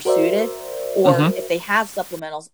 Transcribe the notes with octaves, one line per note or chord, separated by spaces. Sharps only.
F#4 A#4 C5 D5 E5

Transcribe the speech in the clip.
suited or Mhm. if they have supplementals